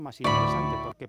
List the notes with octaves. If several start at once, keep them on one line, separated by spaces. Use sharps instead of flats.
D2 A2 D5 E5 B5 C#6